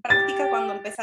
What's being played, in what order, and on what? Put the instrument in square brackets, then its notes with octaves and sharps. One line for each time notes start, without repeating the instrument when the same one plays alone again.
[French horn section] G4 [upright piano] A6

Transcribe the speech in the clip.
práctica, cuando empecé